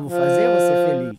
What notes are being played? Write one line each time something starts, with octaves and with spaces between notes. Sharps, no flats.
F3